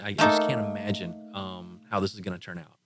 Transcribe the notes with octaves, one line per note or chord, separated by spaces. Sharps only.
A3 A#3 D#4 A4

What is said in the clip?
I, I just can't imagine um, how this is going to turn out.